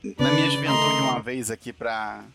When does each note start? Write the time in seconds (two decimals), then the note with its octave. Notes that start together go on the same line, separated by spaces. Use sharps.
0.19 C#3 D4 B4 D5
0.67 D#3 A3 D#5 A#5 C6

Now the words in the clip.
na minha juventude, uma vez aqui pra.